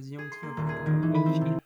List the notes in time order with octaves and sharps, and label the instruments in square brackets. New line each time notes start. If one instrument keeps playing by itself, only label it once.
[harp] G#4
C6
A#3
D#1
G#4
D#3
E3
B5
C4
C3